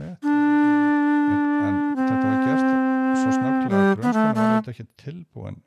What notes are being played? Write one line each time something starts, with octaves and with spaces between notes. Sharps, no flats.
D4
C4
G3
B3
A3
A3